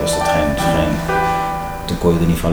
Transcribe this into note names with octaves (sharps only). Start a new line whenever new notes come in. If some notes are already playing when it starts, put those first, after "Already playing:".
Already playing: E2 E3 G3 D5
A5
D5 G5
E2 E3 G3 D5 G5
G4 B4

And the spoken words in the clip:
was het geen, geen, toen kon je er niet van